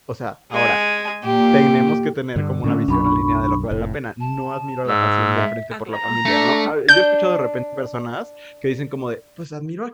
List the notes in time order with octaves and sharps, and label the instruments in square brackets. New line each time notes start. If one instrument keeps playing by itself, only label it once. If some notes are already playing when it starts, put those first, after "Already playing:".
[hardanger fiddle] G#3 G#5
[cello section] A#2 [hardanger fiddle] G4
[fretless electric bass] G2 D3
[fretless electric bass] A2 D3 A3 [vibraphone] C#4
[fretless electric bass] B1 F#2 [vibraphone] D4 B5 C#6
[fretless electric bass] F1 A2
[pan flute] A5
[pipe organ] G#2 [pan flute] E6
[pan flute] E5
[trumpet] A#5
[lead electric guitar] A3 [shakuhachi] D4
[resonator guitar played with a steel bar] D4 [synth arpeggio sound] G6